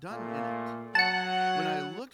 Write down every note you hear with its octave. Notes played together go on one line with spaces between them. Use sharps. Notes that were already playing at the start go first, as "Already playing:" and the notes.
A#2 A3 A#3
F#3 F#5 A5 C#7